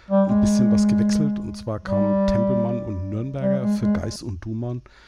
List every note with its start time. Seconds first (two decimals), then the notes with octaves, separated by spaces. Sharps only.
0.11 G3
0.30 G#3
1.86 G3
3.42 G3
3.62 G#3
3.81 G#3